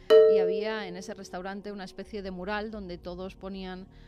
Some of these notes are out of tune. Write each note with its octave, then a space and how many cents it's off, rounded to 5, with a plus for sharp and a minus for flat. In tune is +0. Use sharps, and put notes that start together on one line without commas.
A4 +0 D#5 +0